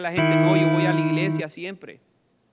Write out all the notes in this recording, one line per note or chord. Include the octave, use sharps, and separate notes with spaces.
D#3 E4